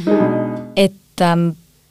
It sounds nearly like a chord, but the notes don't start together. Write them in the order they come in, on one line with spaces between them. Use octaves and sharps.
D#4 G#3 D4 B2